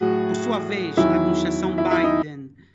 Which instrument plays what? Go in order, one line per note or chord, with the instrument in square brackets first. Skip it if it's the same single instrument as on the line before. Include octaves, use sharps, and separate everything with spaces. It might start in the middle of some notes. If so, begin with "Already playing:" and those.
Already playing: [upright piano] A2 F#3 F#4 G#4
E2 D#3 F#3 E4
E4
E4
D#4